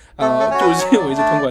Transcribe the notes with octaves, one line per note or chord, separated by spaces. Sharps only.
A3 A4
A4
C#4 F#4 C#5
B4
F#3 C#5
D5
A3 D4
D5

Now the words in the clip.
呃， 就认为是通过。